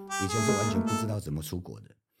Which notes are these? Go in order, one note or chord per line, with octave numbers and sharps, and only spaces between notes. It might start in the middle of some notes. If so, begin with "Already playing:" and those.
Already playing: G3
G4
G#4
A3
G#3
A#3
A3
A#3
A4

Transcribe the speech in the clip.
以前是完全不知道怎么出国的。